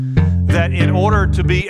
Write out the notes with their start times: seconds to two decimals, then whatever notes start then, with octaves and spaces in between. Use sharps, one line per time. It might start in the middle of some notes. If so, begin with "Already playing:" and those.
Already playing: C3
0.17 F2 D#3
0.49 G2 C3 G3
0.80 G2 D3 G3
1.12 D2
1.44 D3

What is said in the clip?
that in order to be